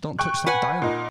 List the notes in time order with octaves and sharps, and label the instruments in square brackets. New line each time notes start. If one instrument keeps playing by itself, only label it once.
[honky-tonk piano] G5 C#6 F#6
[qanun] B4 F#5 G#5
[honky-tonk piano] A#2 D#4